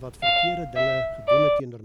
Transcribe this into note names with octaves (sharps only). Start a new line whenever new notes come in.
F5
E5
D5